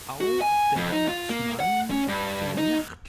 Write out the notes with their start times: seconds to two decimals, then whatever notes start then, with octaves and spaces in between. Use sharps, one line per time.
0.21 F#4
0.42 G#5
0.76 F2
0.92 D#4
1.08 F4
1.29 A#3
1.60 F#5
1.91 C#4
2.08 G2
2.58 D#4